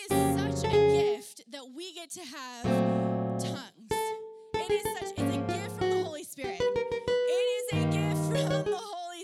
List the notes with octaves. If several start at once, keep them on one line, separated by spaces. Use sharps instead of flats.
F2 C#3 F#3 A#3 C#4 G4
A4
G#4
A#2 F#3 A3 C4
A4
A4
G#4
A4
G4
G#2 F3 A#3 C#4 D4
C#4
F4
F#4
G4
B4
A#4
A#4
B4
G2 D#3 G3 A#3
C#5
C#5
G#4